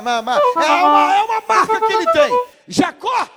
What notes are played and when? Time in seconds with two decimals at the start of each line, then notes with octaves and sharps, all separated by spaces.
0.36 D5
0.44 B4
0.56 E4
0.69 D4
0.82 D4
1.56 F#4
1.69 A4
1.82 A4
1.93 A4
2.06 E5
2.19 D5
2.31 B4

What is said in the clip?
má, má. É uma, é uma marca que ele tem. Jacó